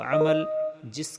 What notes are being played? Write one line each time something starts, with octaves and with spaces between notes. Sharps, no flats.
D#5
A#4
D#5